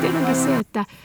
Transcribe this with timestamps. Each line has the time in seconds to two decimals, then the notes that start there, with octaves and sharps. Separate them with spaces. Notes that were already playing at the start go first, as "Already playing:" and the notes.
Already playing: C3 E3 C4
0.22 F#5